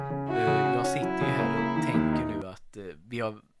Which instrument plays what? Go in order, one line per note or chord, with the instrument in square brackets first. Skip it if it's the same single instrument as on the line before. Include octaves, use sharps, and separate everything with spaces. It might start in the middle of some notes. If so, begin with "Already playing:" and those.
Already playing: [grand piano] C#3 C#4
C#3
[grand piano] E4 [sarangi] F#4
[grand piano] C#3
C#4
C#4
[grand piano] F#3 [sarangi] E4
[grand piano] C#3
A#3
A#3
D#3
D#2
D#4